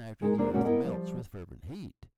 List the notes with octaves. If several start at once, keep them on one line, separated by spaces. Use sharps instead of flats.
G#3 D#4 G#4 A#4
C3 A#3 D4 F4
A#2 C#3 A3 A#3 C#4 F#4
B3 E4 A#4 D#5 G5
F3 G3